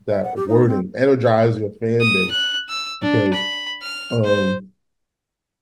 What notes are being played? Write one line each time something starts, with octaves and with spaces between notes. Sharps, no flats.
E5
F#5
G4
D#4
C4
D#6
F#6
E6
D4
B5
F6
C5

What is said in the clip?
that wording. Energize your fan base. Because um